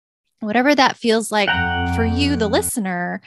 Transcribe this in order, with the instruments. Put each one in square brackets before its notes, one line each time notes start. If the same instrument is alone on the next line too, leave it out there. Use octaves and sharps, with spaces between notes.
[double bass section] F2 [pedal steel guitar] F#5 G5 A#5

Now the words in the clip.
whatever that feels like for you, the listener